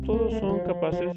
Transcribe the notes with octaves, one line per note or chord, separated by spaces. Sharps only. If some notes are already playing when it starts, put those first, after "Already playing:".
Already playing: C2 C3
A#3
A3
D#3
F3
F3
F3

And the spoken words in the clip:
todos son capaces